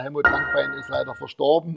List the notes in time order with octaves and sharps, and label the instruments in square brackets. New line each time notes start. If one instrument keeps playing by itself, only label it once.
[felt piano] F6 A#6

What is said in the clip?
Helmut Langbein, ist leider verstorben